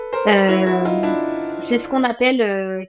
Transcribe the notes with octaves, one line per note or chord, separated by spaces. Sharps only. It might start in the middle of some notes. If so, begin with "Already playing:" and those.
Already playing: A4 B4
A#4 C5
E4 F#4
E4 F#4
D#4 F4
D4 E4